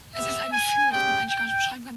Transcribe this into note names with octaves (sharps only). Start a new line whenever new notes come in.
B3 G4 E5
G#5
G#3 C#4 G4 G5
G5